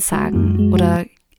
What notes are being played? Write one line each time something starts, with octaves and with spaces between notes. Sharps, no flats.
G#3 F#4
F#2
G#3
F#4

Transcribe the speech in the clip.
sagen oder